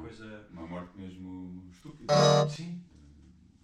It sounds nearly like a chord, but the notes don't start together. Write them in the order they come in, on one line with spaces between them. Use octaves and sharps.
D3 F#3 G#3 A#3 D4